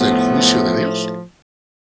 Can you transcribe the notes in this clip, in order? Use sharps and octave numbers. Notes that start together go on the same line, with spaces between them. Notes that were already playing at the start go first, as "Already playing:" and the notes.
Already playing: A2 F3 A3 B3